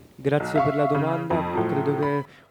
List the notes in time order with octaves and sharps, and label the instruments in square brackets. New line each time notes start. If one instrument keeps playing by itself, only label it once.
[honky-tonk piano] B1
E5 F5 C#6
C#3
F2
A2 F3 F#3
B5